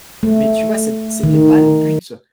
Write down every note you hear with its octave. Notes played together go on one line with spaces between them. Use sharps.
A3
D#3